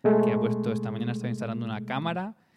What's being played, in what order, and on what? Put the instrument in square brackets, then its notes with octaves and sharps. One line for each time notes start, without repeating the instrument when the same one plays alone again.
[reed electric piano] B2 G#3 A3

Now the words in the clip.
que ha puesto esta mañana está instalando una cámara